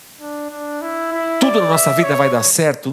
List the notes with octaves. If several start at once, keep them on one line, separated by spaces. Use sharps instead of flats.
D4
D4
E4
E4
D5
E5
C#5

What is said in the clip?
Tudo na nossa vida vai dar certo?